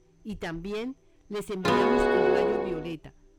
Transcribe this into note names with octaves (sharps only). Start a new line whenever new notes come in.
C#2 B3 F4 F#4 G#4